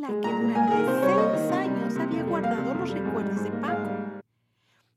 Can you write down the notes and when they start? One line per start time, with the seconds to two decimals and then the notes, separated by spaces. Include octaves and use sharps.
0.08 G#3
0.24 A#2 A#5
0.41 A#2
0.55 A#3 G#5
0.67 G#4
0.71 D#3 A#4
0.86 C3 C5
1.02 G3 C#5
1.18 A#3 D#5
1.33 D#3
1.49 C3
1.65 G3
1.81 A#3
1.96 C3
2.12 F2
2.27 G3
2.43 A#3 F5
2.58 C3
2.74 F2
2.89 G3
3.05 G#2
3.20 G3
3.36 G#2
3.52 A#3
3.68 G#2 F5
3.83 G3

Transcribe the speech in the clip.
la que durante seis años había guardado los recuerdos de Paco.